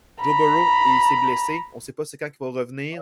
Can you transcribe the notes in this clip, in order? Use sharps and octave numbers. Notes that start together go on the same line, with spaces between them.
A#5 B5